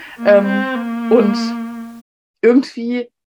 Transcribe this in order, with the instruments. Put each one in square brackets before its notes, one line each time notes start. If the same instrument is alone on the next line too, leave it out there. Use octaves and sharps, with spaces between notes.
[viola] A#3
C4
A#3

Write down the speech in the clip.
Ähm, und irgendwie